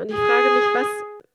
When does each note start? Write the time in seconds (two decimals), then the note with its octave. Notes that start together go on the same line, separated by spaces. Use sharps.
0.15 G#4